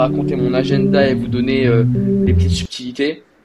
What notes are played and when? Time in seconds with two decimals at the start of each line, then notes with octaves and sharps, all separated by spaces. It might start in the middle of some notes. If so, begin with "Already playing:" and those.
Already playing: D3
0.10 F#3
0.40 C#3
0.71 G3
1.02 A#2
1.33 A#2
1.64 B2
1.95 G3
2.27 F2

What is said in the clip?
raconter mon agenda et vous donner euh, les petites subtilités,